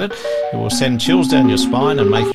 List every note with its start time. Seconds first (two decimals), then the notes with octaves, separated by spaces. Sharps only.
0.10 A#4
0.24 D5
0.43 F#5
0.71 B3
1.06 C4
1.30 C4
1.44 F#4
1.60 A#3
1.81 G#4
2.00 G4
2.16 G#5